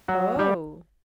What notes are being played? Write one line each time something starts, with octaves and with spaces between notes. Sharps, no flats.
F#3 F#4
G3 G4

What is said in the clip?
Oh